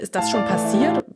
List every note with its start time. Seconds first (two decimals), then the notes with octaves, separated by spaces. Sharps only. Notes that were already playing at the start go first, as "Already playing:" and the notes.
0.18 A2 F5 A5
0.33 D5 F5
0.49 E3 A3
0.65 E4
0.73 G4
0.81 A2 F4